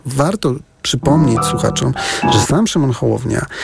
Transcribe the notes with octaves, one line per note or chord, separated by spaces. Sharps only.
E2 G2
D#1 B4 F#5 D6 E6
G5 F6
C#2 F#2 F#3 A#3 G#5 E7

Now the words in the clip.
Warto przypomnieć słuchaczom, że sam Szymon Hołownia